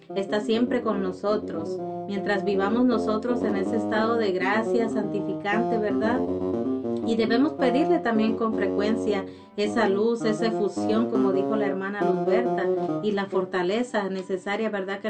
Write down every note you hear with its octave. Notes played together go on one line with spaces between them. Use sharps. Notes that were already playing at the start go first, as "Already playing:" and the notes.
F3
C#3
C3
A#2
F#2
G#2
F2
F#2
F2
F#2
G#2
F#3
F3
F3
F3
F#2
F2
F2
F#2
G#2
F#2
G#2
A#2
G#2
C3
A#2
F#3
C3
C#3
C3
D#3
F3
C3
G#2
F2
F#2
F#2
A#2
C3
A#2
G#2
A#2
C3
C#3
F3
C#3
F#2
F#2
G#2
A#2
A#2
D#3
F3
F3
G#2
A#2
C3
C#3
F3
F3
F#3
F3
F#3
F3
D#3
F#3